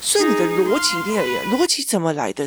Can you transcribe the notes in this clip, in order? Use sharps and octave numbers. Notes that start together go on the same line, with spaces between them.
D#4 G#4
F5 C6
B4